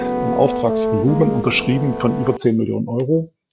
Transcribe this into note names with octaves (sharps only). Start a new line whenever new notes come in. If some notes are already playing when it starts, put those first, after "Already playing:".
Already playing: E2 C#3 F#3 A3 B3
A3
G#3 A#3
F2 C#3 F3 G#3 A3 B3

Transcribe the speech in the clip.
ein Auftragsvolumen unterschrieben von über 10 Millionen Euro,